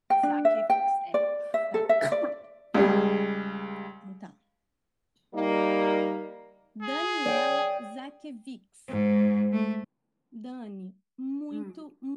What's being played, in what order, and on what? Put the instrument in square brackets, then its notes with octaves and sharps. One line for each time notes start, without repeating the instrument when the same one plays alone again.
[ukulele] G5
D4
E5
G5
D5
E5
A4
E5
D5
[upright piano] C#2 G3 G#4
[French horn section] G3 A#3 D#4
[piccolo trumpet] G#4
[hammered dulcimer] D5 G5
[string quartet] G#2
A3